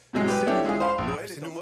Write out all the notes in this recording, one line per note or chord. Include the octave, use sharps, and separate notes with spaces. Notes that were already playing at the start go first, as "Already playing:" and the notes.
A2 C3 F#3 G#3
G3 G4 B4
A3 C#4 D4 E4 G4
G#3 E4 F4 G#4
C5 F5 B5 C6
A#1